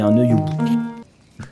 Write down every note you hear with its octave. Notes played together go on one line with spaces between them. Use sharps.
D#4
D#3
A#3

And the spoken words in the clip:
a un œil au bout.